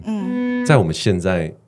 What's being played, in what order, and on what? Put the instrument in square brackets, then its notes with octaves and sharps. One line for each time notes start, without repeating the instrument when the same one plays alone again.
[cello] B3